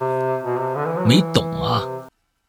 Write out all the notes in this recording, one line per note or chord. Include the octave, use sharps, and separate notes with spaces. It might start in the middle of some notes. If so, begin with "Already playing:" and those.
Already playing: C3
B2
C3
D3
E3
F#3
E3
C3